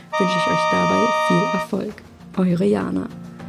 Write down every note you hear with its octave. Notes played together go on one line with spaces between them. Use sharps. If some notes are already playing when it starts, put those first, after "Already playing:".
D#5 A#5 D6